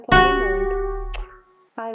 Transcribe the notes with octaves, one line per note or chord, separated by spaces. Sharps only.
D1 F#4 G4